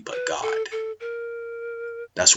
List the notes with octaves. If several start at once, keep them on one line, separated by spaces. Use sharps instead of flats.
B4
A4
A4
A#4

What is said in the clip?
but God. That's